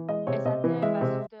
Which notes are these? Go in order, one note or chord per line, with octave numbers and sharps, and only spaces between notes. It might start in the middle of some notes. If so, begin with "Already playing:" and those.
Already playing: E3
G#3 D#5
C3 C#5
C3 D#5
E3
G#3 E5
C3